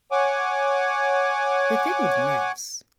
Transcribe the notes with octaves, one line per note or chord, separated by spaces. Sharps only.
C#5 F#5 G#5 D6